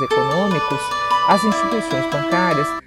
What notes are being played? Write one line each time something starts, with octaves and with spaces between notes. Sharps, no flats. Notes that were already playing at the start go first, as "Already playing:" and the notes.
Already playing: D6
A4
D5
B4
B4
D5
B5
D5
E4
E4
E4
E4
D5
E4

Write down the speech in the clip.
econômicos, as instituições bancárias